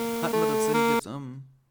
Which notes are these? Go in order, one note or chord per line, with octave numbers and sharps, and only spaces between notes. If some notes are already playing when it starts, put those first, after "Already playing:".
Already playing: A#3
A3
A#3